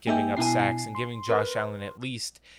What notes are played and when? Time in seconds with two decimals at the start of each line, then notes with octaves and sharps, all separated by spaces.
0.07 A#3 D#4 G4 E5 G#5
0.37 B2 D4 E4 G#5 C7
0.95 C6
1.29 A#4 B4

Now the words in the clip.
giving up sacks and giving Josh Allen at least